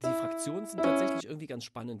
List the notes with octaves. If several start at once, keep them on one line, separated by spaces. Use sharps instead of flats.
E4
E4
C#4